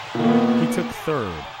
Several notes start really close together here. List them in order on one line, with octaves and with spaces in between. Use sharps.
A#2 D#3 A#3 B3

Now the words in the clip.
He took third,